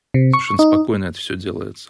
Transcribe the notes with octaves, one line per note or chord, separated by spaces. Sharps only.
C3
C#6
D#4